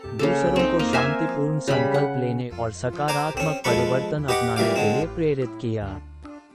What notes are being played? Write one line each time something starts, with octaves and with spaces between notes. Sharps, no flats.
C#3 A#3 A4
C4 D#4
A#3 D#5
A#4 C5 E5 G#5
C#3 G3 B5
F#5
C5 G#5 A#5 D6
C4 C#4
F3 G#3 A4 B4 B5 C#6
G4 B4 D#5 F#5 D6
A#2 E3 G3 F5 D6
D3 G#3 C4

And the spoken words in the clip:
दूसरों को शांतिपूर्ण संकल्प लेने और सकारात्मक परिवर्तन अपनाने के लिए प्रेरित किया।